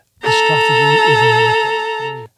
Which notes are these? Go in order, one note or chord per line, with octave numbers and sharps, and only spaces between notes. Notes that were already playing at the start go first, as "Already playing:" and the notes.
A4 A#5